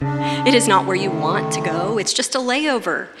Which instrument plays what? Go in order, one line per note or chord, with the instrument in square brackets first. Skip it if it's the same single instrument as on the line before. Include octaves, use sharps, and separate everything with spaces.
[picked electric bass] C#3 [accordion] D4
[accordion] A2 D#3